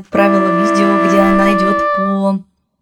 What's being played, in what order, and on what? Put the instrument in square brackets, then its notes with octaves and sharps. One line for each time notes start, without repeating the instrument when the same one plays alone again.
[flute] E4 [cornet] D5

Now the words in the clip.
отправила видео, где она идет по